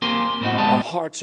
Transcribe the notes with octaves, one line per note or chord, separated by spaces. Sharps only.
A#3 C4 G4 A#4 G#5 C6
A2 G3 C4 C#4 D#4 F#4
G#3 B3 G4 D5 D#5 A5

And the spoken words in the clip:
Our hearts